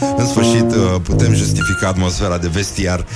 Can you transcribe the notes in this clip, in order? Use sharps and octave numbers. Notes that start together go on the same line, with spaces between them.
C#4
A#2
G#1
F6